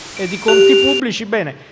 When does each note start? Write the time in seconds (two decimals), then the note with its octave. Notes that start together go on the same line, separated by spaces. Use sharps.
0.17 D7
0.48 G4 F7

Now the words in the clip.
e di conti pubblici, bene,